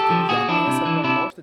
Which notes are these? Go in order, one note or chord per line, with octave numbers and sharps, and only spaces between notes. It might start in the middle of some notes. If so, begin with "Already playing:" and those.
Already playing: G4 A4
F3
A#2 F#4 G#4
F3 D4 E4
C3
E3
C3 D4 E4